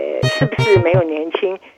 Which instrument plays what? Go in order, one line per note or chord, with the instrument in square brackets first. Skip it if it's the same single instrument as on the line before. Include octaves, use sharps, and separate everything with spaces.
[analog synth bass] C3 [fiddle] D#5
[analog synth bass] D3
[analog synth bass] C3 [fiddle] A#4
[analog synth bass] A#2
C3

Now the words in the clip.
是不是没有年轻